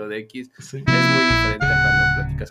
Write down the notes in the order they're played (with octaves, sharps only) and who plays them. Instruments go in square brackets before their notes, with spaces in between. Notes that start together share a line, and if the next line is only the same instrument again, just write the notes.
[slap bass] C3 F3 A#3 [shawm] E4
[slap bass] A#1
[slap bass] D1 C#3 [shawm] F#5